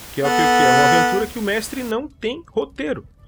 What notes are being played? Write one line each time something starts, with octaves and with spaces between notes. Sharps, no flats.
B3 A4 F#5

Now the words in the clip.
Que é o que, o que é? Uma aventura que o mestre não tem roteiro.